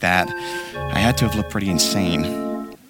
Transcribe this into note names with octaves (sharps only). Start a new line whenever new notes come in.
F4 C5 A5 G6
D#2 C#3 C5 D5 G#5 C#6
A3 A#3 C#4 F4 A4 D#5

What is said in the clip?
that, I had to have looked pretty insane.